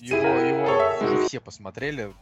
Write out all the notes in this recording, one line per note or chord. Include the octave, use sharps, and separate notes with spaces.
E4 G4 G#4 D#7
A#4 F#5 G5
G#4 A4 C#5
E5
G#3 D#4 F#4